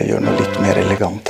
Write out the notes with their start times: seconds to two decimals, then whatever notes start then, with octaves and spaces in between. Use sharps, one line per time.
0.20 G2 B4 C5 E5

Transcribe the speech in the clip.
jeg gjøre noe litt mer elegant